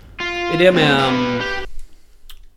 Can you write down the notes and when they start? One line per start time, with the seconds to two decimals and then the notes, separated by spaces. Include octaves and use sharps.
0.20 F4
0.74 D2 C4
0.99 B4 F5
1.41 G4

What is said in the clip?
Är det med... Um,